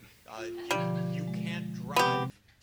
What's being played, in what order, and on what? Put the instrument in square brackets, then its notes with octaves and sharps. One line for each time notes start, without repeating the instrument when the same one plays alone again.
[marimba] F4
[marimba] B2 D3 F3 [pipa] G3
[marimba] G#3
[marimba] C3 C4 [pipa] B3 G4